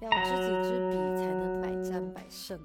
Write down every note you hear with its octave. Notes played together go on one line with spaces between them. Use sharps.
F#3 A#5